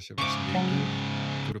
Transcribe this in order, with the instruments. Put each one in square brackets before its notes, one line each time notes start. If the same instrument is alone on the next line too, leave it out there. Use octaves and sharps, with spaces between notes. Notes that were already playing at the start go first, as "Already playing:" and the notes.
[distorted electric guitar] G#2 C#3 [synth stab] C#6 D6
[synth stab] F#3